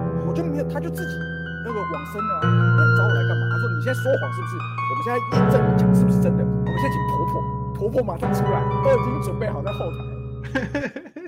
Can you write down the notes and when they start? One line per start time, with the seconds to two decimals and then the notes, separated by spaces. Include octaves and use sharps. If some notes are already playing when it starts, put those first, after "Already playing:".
Already playing: E2 C3 F3 G#3 C4
0.98 G6
1.21 G6
1.46 F#6
1.69 C6
1.94 D#6
2.18 E6
2.42 A#2 F3 A#3 F#6
2.60 F6
2.78 F6
2.96 F#6
3.09 F#6
3.15 G6
3.51 F6
3.87 F#6
3.98 F#6
4.05 G6
4.23 C#6
4.42 D6
4.60 D#6
4.78 C#6
4.96 C#6
5.14 C#6
5.32 C#2 B2 F#3 A3
6.66 A#5
6.77 B5
8.22 C#2 B2 G3 B3
8.46 B5
8.71 D6
8.83 C#6
8.98 D6
9.67 D#6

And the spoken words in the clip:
我就没有，他就自己那个往生了啊。不是找我来干嘛？他说：“你现在说谎是不是？我们现在验证你讲的是不是真的。我们先请婆婆，婆婆马上出来，都已经准备好在后台了。